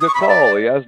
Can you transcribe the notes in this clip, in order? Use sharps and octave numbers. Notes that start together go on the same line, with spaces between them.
D#6
C#6
B5
E5
D5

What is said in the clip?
to call. He has